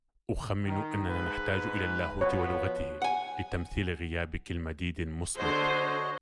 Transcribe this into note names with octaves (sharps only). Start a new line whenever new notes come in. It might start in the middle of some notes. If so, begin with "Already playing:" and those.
D#3
G#2 G#3 B4
B2 F3 B3 C#5
F#5 G#5
D3 F#4 C5 C#5 D#5